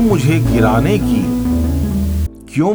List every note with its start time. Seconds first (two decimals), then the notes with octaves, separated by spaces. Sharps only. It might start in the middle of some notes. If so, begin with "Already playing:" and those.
Already playing: A#3
0.10 A#2
0.32 A#2
0.45 C#4
0.55 A#2 B3
0.78 A#1 C#4
1.00 A#1 B3
1.16 C#4
1.23 A#1 B3
1.45 D#2 B3
1.64 B3
1.68 C#3 C#4
1.83 G#3
1.91 D#2 G3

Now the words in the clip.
मुझे गिराने की, क्यों